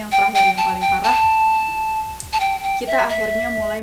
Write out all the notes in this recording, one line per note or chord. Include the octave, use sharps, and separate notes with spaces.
G5
G5
A5
G5
A5
A5
G5
G5
E5
E5